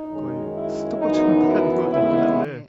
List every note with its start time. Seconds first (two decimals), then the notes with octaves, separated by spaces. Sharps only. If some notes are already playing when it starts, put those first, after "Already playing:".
Already playing: D#4
0.10 F#2 D#3 G#3 C#4
0.54 E4
0.99 F#2 E3 B3 D#4
1.43 E4
1.87 D#2 C#3 G#3 B3 E4